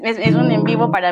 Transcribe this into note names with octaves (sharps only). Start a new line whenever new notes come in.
D3 F3 D#4 E4